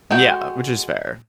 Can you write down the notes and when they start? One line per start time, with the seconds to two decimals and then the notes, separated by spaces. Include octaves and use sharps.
0.11 G#3 F#4 A4 G5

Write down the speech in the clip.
Yeah, which is fair.